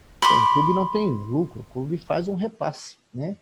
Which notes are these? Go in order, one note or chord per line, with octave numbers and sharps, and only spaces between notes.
B5 C6 D6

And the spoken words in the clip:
tem. O clube não tem lucro, o clube faz um repasse, né?